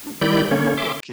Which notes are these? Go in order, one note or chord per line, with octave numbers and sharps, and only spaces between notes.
D#3 G3 E4 D5 B5 G6
D3 A#3 C#4 C#5
E5 C6 D6